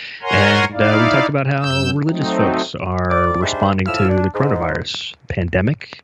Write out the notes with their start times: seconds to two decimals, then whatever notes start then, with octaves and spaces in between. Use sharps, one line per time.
0.22 A#4 C#5 F#5 G#5 A#5 C6
0.73 D#4 E4 D5 F5
1.62 F#2 E6 G6
2.09 F#3 A3 C4 D#4
3.10 D5 D6
3.41 G3 G#3 D4 D#4 C5 E5
3.87 A2 F3 E4 E6 F6
4.09 D4
4.34 G#2